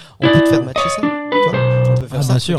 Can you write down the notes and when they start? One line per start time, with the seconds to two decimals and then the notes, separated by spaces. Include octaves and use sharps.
0.23 E4 D5
0.76 C#5 D#5
1.03 D4
1.32 B4
1.53 B1 C5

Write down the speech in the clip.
on peut te faire matcher ça. Ouais. Tu vois On peut Ah, faire ça bien sûr.